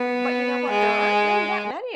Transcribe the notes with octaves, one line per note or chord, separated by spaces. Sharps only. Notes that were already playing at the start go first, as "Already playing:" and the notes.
Already playing: B3
G#3